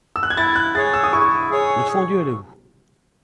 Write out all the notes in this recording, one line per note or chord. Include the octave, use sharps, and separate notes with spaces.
E6
F#6
G#6
E4 A6
F#6
G#4 C#5 A6
E6
D#6
E4 C#6
G#4 C#5